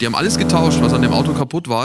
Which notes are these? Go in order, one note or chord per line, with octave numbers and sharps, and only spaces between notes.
E2 D3